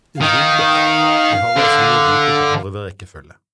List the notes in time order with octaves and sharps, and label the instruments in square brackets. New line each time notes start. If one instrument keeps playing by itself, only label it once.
[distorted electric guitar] D#3 [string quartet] F5
[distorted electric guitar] D3